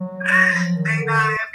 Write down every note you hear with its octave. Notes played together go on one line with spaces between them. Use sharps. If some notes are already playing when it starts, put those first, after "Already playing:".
Already playing: F#3
F3
D#3
D3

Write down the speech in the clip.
Bem na